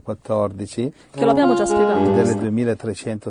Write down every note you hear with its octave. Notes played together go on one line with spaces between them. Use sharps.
C#3
F4
G#3
G2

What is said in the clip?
14. Che lo abbiamo già spiegato. delle questa. 2300